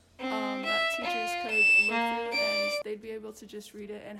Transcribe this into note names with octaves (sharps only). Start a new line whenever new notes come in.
C4
E5
F4
E7
A#3
D5 D7